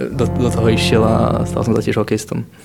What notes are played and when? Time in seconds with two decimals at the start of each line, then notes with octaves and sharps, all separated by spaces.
0.12 F#1 F3